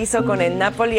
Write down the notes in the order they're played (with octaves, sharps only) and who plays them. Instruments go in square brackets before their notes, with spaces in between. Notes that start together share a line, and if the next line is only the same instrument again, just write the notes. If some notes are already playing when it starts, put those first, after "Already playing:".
[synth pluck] C3 B3 C4 A#4 F6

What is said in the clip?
hizo con el Napoli.